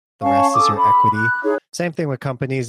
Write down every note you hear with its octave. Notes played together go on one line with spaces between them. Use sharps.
C#4 F5 A5 C#6
A4 D6 D#6
B5
F#6
D#4 E4 G#4 C#5